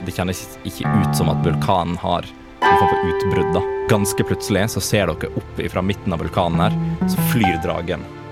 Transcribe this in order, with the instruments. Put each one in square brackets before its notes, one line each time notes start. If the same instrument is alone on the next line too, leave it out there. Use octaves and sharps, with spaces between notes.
[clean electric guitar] D2
[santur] G4 G5 A5 B5
[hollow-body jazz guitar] E3
F#3
E3
G5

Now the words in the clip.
det kjennes ikke ut som at vulkanen har noen form for utbrudd. da. Ganske plutselig så ser dere opp fra midten av vulkanen her, så flyr dragen